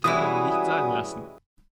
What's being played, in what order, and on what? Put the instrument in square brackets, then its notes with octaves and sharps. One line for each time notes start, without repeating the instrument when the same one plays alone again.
[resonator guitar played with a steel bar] E3 G#3 E4 [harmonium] G3 C#4 F#4 [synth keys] D#6